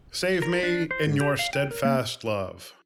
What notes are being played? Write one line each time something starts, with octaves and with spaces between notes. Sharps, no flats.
A#4
D4
C5
G#2
G4
F5
G5
A#4
A#3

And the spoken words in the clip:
Save me in your steadfast love.